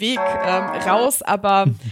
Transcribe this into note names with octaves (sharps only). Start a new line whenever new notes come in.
F#3 A3 C5 G#5
C#5 B5
A#3
D#3
G#3 F4